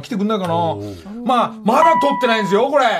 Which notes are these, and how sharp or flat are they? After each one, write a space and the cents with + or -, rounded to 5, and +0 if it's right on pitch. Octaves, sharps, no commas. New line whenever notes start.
B5 -10